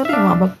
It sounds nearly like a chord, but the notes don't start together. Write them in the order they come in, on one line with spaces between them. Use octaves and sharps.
E5 F5 D4